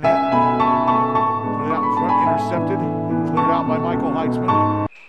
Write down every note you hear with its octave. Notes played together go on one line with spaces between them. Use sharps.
C#2 E5 G#5
B2 A3 G#5 B5
C#2 A5 C#6
B2 A3 A5 C#6
A2 A5 C#6
G#3 B3 D4
A2 C#6
B5
G#3 B3 D4 A5
G#5 B5
A2 E5 G#5
E3 B3 D4
A2
E3 B3 D4
C#2 A5 C#6
B2 A3
C#2
B2 A3
G#2 A5 C#6